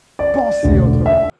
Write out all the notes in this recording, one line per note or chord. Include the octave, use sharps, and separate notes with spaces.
D5
E1 D2 D3
E5